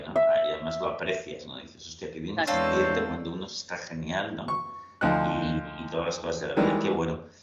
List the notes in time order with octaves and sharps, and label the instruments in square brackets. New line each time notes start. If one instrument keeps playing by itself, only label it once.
[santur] E5
[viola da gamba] E2 G#3 [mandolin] C4 F4 A4 [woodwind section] D4 C5 [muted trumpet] C#5
[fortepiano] C#6
D2 F3 D#4 F#6
D#3 E3 G3 G#3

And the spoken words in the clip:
¿no? Y además lo aprecias, ¿no? Dices, hostia, qué bien se siente cuando uno está genial, ¿no? Y, todas las cosas de la vida. Qué bueno.